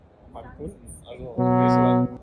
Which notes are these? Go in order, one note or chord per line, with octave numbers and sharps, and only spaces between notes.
B2 F#3 B3